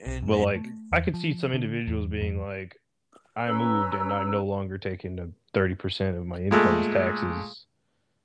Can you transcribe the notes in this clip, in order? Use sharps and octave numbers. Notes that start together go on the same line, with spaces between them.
B1
F#2
F#2
A3
E2
F3
D3
E2
F2
C#4 B4 A#5 E6
A#2 G#3 A3